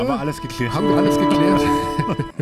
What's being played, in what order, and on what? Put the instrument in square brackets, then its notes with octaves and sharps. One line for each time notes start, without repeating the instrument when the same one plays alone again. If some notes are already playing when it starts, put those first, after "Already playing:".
[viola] E4 B5
[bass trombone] D3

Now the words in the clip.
Haben wir alles geklärt. Haben wir alles geklärt.